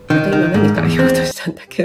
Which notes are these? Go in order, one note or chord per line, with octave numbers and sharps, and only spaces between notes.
D#3
D#3
G#2
E2
C4